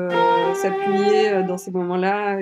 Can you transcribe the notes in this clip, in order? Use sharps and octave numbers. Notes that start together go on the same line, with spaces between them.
A#4
G4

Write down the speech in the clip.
s'appuyer dans ces moments-là.